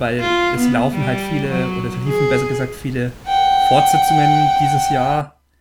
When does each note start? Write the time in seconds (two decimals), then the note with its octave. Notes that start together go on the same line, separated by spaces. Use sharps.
0.20 F4
0.59 B3
0.95 G3
1.48 F#3
2.08 G#4
3.27 F#5 G5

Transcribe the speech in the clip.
weil es laufen halt viele, oder es liefen besser gesagt viele Fortsetzungen dieses Jahr